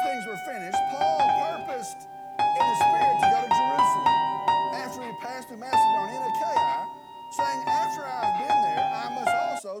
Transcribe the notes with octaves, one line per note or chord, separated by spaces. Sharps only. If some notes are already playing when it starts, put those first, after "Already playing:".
Already playing: F#5
G5
G5
G#5
G5
G#5
A#5
G#5
G#5
G5
A#5
B5
A#5
A#5
A5
A#5
A#5
A5
G#5
G#5
G5
F5